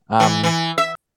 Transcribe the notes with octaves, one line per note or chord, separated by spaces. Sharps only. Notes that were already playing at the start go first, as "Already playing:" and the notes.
E3
E3
E5